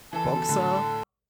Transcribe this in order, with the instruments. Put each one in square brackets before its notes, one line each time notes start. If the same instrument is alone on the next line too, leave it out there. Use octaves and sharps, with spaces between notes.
[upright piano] E3 [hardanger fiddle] A4
[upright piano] D3
B2
A2 D3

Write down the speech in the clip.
Boxer